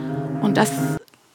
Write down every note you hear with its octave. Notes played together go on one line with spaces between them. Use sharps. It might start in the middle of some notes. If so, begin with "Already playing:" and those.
Already playing: C3 D#3
C#3
C#3
C#3
C3
C#3
C#3
C3 D#3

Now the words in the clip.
Und das,